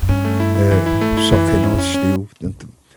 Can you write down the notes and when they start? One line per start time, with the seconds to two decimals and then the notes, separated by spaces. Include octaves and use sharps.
0.02 F#2
0.09 G2 C#4
0.25 A3
0.40 E4
0.55 E4
0.71 F#2 E3
0.86 E4
0.92 G#2
1.01 A3
1.12 G2
1.17 E4
1.32 F#2 E3
1.48 F2 E4
1.63 C#4
1.74 F2 C#4
1.94 C#4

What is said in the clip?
Uh, só quem não assistiu, portanto,